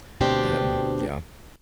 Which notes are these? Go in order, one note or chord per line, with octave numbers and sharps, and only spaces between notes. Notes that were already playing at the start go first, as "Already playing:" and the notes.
D2 B2 C4 D4 G4